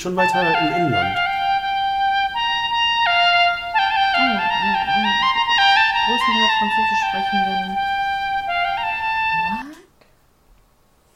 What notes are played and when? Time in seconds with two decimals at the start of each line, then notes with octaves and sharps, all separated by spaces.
0.18 A5
0.32 G5
0.42 A5
0.54 F5
0.72 F5
0.90 F5
1.02 G5
1.14 F5
1.26 G5
1.62 G5
2.34 A#5
2.70 A#5
3.06 F5
3.74 A5
3.79 G5
3.91 A5
3.96 G5
4.14 F5
4.27 G5
4.39 A5
4.50 A#5
4.63 A5
4.75 G5
4.86 G5
5.04 A#5
5.23 C6
5.35 A#5
5.46 A#5
5.58 G5
5.77 A5
5.94 A#5
6.21 C6
6.31 A#5
6.49 A5
6.67 A5
7.02 G5
7.75 G5
8.47 F5
8.65 G5
8.77 A#5
8.83 A5